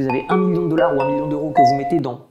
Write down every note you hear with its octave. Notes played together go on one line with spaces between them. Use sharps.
A5
G#4
C5
A#5
F5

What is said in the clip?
vous avez 1 million de dollars ou 1 million d'euros que vous mettez dans